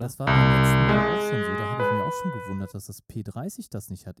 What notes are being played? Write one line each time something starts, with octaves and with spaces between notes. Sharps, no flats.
C2
G#3
B4